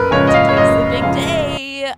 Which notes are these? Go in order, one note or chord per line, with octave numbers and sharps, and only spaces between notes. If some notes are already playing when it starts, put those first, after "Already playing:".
Already playing: F#2 A#4 B4
C#3 F3 G#3 C#5
D#5
F5
C#5
F#2 D#5
C#3 F3 G#3 F5